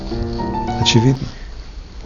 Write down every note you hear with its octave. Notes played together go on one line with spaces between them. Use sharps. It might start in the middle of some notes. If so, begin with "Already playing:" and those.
Already playing: C2
A#2
C2 A#5
A5
A#2 F#5
A#5
A5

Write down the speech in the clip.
Очевидно.